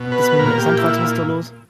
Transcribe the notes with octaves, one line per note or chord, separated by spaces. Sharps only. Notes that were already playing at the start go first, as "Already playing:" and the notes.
Already playing: B2
B4
A#2 A#4
G4
E4